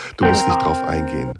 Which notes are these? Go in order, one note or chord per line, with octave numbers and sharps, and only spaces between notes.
C4 A#4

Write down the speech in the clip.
Du musst Genau. nicht drauf eingehen.